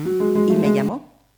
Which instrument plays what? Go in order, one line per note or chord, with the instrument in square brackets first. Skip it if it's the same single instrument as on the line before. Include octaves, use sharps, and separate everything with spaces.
[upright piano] F#3
G#3
G#3
A3
G#3